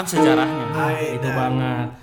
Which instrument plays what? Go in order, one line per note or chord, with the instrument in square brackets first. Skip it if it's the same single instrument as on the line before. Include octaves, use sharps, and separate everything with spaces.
[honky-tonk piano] D#4 A4 A#4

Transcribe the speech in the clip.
sejarahnya. Hai, Itu dah. banget.